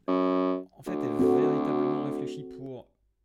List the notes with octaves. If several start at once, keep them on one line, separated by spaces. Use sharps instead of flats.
F#2
D2
C4 F#4 A4